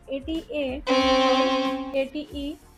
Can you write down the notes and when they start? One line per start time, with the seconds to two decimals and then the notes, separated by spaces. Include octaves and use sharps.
0.87 C4 C#4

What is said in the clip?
eighty A third eighty E